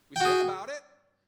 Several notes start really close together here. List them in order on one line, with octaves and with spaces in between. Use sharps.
G5 F#4 G#4